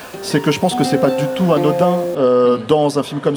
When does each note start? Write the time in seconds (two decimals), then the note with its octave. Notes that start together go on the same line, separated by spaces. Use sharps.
0.14 G3
0.30 A#5
0.71 B3
0.84 C4
1.08 A5
1.56 F3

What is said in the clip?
c'est que je pense que c'est pas du tout anodin euh, dans un film comme